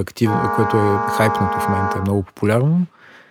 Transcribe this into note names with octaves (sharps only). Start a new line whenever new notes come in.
G#3 A#3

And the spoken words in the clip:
актив, което е хайпнато в момента, е много популярно.